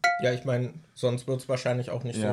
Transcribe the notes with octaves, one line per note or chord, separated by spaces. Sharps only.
F5 F6 B6 C#7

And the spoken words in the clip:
Ja, ich meine, sonst wird es wahrscheinlich auch nicht ja.